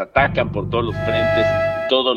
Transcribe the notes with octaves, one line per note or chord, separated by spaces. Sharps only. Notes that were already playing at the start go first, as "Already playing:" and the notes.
G1 A2 F3
E5 G#5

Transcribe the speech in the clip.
atacan por todos los frentes, todos